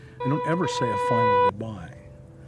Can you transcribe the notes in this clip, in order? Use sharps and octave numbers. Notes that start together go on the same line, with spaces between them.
B4
B4